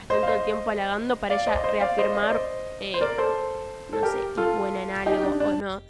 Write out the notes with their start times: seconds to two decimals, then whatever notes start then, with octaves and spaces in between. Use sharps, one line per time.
0.10 C5 D#5
0.23 F5
0.27 C5 D#5
1.29 D5 F5
1.47 C5 D#5
1.64 C5 D#5
1.81 D5 F5
1.98 C5 D#5
2.15 D#5
2.22 D5
2.29 C5 D#5
2.94 C5
3.01 A#4 D5
3.18 A4 C5
3.93 A4
4.03 G4 A#4
4.37 F4 A4
5.06 D#4 G4
5.23 D4
5.40 D4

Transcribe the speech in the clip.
estén todo el tiempo halagando para ella reafirmar, eh, no sé, que es buena en algo o no.